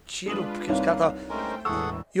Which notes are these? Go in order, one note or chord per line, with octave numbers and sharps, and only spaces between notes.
G#3 D4 F4 B4 D#6 F#7
C2 A#3 D#4 C#5 F5
G#3 A3 C#4 A#4 C5 G5
E1 A2 E3 G#4 A4 F#5 C#6 E6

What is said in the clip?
tiro, porque os caras estavam. E